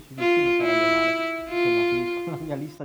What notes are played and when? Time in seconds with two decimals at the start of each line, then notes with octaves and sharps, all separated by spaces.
0.19 F4
0.62 E4
1.50 F4